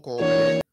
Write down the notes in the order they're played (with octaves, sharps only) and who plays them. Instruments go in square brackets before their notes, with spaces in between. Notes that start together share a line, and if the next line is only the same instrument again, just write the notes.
[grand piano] E3 A#3 D4 F#4 [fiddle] C#5